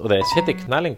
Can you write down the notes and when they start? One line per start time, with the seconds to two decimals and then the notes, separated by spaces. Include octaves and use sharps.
0.21 B5
0.31 F#3 A#5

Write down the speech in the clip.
oder es hätte knallen